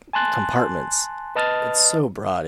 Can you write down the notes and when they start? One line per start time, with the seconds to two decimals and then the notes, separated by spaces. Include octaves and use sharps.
0.13 G#5 A5 C6 F#6 A6
1.36 B4 D#5 A5 D#6 F6 A6